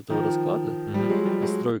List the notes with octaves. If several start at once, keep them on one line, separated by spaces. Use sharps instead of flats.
D#3 F3
F3 G3
F#3 G#3
F3 G3
F#3 G#3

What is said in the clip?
этого расклада, угу о строе,